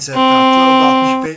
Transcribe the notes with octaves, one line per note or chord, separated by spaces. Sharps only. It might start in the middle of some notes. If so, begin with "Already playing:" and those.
C4